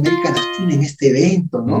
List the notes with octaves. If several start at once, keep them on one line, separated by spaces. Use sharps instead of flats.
F4
D#5